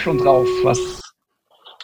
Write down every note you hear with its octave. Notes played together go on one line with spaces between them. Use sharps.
F#4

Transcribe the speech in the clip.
schon drauf, was